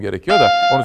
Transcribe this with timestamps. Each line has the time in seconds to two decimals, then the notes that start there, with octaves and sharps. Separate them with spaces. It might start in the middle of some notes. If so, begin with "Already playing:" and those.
0.30 F5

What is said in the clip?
gerekiyor da onu